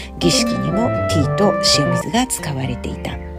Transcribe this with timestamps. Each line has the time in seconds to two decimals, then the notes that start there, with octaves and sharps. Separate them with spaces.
0.22 C4 D5
0.33 C4
0.39 A#3
0.56 G3
0.67 E3
0.72 F3 E5
0.85 A2
0.98 G2
1.11 G2
1.23 D3 D5
1.40 E3
1.74 C3
1.86 F3